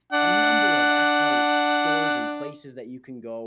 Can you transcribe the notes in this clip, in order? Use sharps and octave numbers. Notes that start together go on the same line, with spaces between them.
D4 F#5